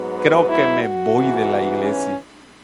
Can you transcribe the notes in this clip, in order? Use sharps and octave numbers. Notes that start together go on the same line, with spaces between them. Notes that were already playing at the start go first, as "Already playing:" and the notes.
Already playing: G#2 F#3 B3
B4
E4
F#4
G#2 E3 B3
C#4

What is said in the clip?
creo que me voy de la iglesia.